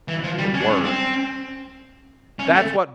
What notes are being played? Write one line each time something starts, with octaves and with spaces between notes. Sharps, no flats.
E3
F3
G3
C#4
D4
C#4
C4
C#4
A3